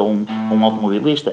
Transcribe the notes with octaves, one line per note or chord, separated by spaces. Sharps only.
A2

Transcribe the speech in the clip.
ou um, ou um automobilista.